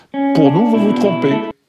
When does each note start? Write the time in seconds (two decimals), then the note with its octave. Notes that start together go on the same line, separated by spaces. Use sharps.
0.14 C#4
0.45 D4
0.74 B2 E4
1.06 E4
1.31 A3